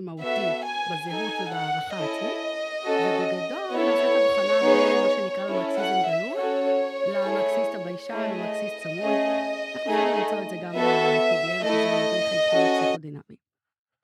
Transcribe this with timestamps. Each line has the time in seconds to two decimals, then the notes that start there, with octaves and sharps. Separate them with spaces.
0.22 B3 F#4 A4 E5
0.65 G#5
1.10 D#4 A4 G#5
1.54 F#5
1.97 C#4 E4 A4 D#5
2.86 C#4 F#4 A4
3.73 B3 E4 A4 C#5
4.61 B3 D#4 G#4
5.49 C#4 E4 A4
5.78 F#5
6.08 E5
6.36 C#4 F#4 A4 C#5
7.24 A3 E4 G#4
8.12 A3 E4 G#4 D#5
9.00 A3 C#4 G#4
9.88 A3 D#4 G#4
10.75 B3 F#4 A4 E5
11.63 A3 E4 A4 D#5
12.52 C#4 F#4 A4